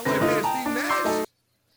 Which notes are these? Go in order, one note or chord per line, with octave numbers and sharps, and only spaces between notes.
F#2 D3 C4 B4 A#6
D3 A3 D#4 F4 D#5
G5 A5 A#5
D4
D5 C6 D6 E6 G6 C7
F#3 A3 D#4 A4